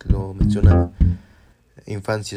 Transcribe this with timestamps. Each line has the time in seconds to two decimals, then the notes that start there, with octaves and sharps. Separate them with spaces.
0.10 A2
0.41 G#2
0.63 F#2
0.71 F2
1.01 F2